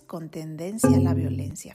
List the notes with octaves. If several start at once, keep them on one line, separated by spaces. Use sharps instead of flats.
G2 C#3 B3 C4 G#4